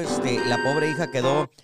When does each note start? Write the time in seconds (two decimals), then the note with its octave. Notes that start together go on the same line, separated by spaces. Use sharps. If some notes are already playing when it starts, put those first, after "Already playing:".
0.04 E2 A#2 D3 G3 B3 C4
0.37 F4 F#4 G#4 A#5 G6
1.22 E3 F3 F4 A#4 C#5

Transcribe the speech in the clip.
este, la pobre hija quedó